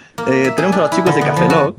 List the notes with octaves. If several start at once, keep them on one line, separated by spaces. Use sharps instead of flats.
A#3
E5
G#4
D4
E4
D3
B3
F3
F#4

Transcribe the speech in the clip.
Eh, tenemos a los chicos de Café.